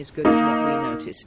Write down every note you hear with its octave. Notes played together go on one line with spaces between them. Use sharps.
A#3 D#4